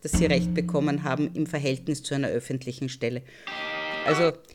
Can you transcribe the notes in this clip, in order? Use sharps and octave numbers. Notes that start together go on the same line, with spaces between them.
F3 D#4
D#3 G4
F#4 E6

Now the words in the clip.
dass sie Recht bekommen haben im Verhältnis zu einer öffentlichen Stelle. Also